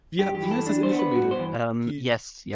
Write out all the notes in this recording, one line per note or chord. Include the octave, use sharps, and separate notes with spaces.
G2 G4
G4
E3
A4
D4
C5
B3
B4
G2 F#4
C5
E3